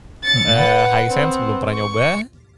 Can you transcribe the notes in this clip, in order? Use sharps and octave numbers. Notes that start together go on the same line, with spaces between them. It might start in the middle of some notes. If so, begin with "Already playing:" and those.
A6 C#7
B4 F#5
B3 C4
C#6